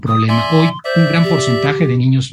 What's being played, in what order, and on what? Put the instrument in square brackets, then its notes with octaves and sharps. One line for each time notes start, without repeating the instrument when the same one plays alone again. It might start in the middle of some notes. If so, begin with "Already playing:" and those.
[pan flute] D#6
[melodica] D5 E5 G#5 [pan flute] C6
[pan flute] C5 [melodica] D5 E5
[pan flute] G4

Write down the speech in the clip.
problema. Hoy un gran porcentaje de niños